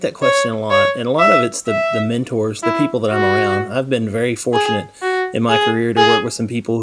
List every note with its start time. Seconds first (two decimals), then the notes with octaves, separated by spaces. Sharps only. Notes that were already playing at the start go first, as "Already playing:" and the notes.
0.23 C#5
0.71 C#5
1.19 E5
1.67 E5
2.63 E4
3.10 F#4
4.53 G#4
5.02 F#4
5.49 G#4
5.97 G#4